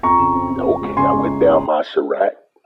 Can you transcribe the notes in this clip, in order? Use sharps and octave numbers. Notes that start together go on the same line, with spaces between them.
F2 A#5 C#6
C#3
C4
F2
F2
G#3
C#3 G#5 C6
G#3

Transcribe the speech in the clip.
Okay, I went down my Chiraq